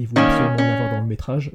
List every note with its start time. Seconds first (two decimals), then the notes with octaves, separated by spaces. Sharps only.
0.16 D#3 A#3 C#4
0.58 C#4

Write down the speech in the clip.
Il voulait absolument l'avoir dans le métrage.